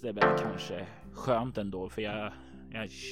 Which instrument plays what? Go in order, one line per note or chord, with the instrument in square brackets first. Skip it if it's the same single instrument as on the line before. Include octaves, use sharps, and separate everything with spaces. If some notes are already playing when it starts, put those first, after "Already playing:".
[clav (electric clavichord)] D3 F3 A3 C4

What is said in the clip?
det väl kanske skönt ändå, för jag, jag